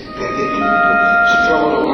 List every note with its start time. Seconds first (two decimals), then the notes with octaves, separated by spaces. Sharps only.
0.10 D#5
0.61 F5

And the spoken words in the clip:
perde tutto. Si trovano